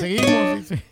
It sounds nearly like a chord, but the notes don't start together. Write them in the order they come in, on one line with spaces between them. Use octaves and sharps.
D#5 C#5 D4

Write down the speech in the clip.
seguimos, dice.